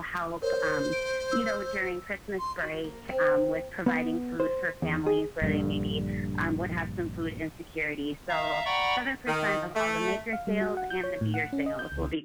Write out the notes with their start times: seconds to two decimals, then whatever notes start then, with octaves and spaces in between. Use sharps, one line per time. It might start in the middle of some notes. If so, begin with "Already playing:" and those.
0.42 A#4 C5 C#5
0.93 D7
1.32 E6
2.39 C6
2.63 F#4
2.84 A#3
3.08 C4
3.86 B3
4.40 C5
4.82 E2
5.07 G#4
5.42 A#1 G2 D3
8.29 E5 F5 A#5
8.66 D5 F#5 G5 A#5 B5 C#6
9.27 D#3
9.76 A3
10.33 F5
10.47 G3
10.61 F#4
10.77 F#5
10.90 G6
11.04 C#5
11.21 A2
11.34 F#5
11.53 C#4
11.66 D#5
11.79 G6
11.92 C#2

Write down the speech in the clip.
help, um, you know, during Christmas break um, with providing food for families where they maybe um, would have some food insecurity. So. Seven percent of all the maker sales and the beer sales will be